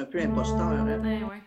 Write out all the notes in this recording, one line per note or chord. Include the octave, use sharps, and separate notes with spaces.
C#2 A3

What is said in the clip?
un peu imposteur. Hein?